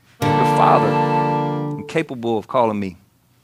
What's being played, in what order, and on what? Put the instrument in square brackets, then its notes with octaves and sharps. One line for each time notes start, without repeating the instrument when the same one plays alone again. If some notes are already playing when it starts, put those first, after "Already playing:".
[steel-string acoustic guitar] D3 [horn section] F3 G3 A#3 [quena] A5